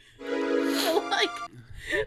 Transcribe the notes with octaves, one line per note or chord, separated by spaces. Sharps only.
C#4 E4 G#4 A#4 B4
F5 D6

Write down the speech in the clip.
for like